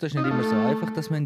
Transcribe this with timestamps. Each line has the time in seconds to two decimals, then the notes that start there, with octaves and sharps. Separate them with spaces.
0.17 D#4
0.24 F4
0.31 A3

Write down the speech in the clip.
das ist nicht immer so einfach, dass man in